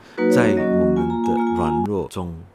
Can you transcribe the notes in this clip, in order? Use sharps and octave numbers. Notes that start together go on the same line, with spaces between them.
F#3 A#3 D#4 F#4 B4
C#5
C#5
F#3 A#3 C#4 F#4 D#5
A#3 F4 G#5
A#5
G#5
A#3 F4 A#5
G#5
A#5
G#5